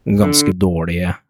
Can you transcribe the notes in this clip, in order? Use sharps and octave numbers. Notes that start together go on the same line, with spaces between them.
D3